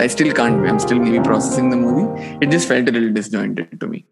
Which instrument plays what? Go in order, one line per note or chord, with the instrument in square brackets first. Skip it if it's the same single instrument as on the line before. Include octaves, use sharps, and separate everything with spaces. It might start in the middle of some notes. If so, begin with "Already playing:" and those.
Already playing: [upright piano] C#2 C#3 G#3 A#4
C5
A#4
G#4
F1 D#2 D#3 G3 G4
A#4
G#4
G4
F4
F4
C4
C2 C3 D#3 A#3 C#4
C4
G2 D#3 A#3
C4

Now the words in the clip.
I still can't. I'm still maybe processing the movie. It just felt a little disjointed to me.